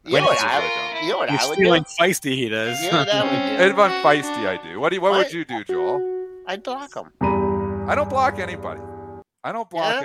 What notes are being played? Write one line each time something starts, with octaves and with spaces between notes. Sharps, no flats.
C#5 G#5
F4 A#4
E4
G5
F5
C4 C#4
F#4
D4
F#4
E2 G2 G4 A#5 B5 D#7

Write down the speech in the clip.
You know what I, I, don't. You know what You're I would do? feisty, he does. You know what I would do. if I'm feisty, I do. What do you? What, what would you do, Joel? I'd block them. I don't block anybody. I don't block yeah?